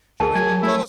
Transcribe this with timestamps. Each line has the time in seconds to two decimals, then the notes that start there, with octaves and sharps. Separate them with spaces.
0.20 D2 G#4 A#4 A5
0.35 F#3 G#5
0.63 A3 E4